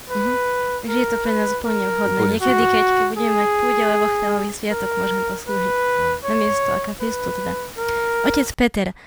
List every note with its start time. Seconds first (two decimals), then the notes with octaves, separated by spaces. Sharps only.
0.10 B4
0.88 A#4
1.26 B4
1.65 A#4
2.42 F#4
3.18 G#4
4.71 A#4
5.48 B4
6.24 C#5
7.01 B4
7.78 A#4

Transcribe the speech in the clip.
Uh-huh. Takže je to pre nás úplne vhodné. Úplne Niekedy, keď, keď budeme mať púť alebo chrámový sviatok, môžeme poslúžiť no. na miesto akafistu. Teda. Otec Peter,